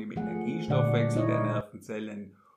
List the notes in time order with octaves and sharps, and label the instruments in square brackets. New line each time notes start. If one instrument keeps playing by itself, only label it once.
[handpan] F3 A3 G#4 F#5
A#2 D3 G3 D4 D5 F#5
D#4 E4 C#5 D#5